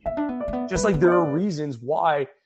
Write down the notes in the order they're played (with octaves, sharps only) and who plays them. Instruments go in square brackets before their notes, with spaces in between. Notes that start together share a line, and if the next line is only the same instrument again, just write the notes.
[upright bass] B3 [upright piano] E5
[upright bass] D4
B3
[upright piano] D5
[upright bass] A3
B3
[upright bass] G3 [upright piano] B4
[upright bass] B3
[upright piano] D5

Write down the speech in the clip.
him. Just like there are reasons why